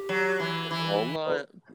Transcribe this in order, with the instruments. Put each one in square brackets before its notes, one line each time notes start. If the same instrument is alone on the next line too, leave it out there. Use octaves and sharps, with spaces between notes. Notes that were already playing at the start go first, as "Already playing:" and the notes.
Already playing: [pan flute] G4
[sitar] F#3
E3
E3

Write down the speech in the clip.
Vallahi